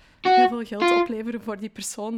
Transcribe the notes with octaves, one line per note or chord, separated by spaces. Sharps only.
F#4
F4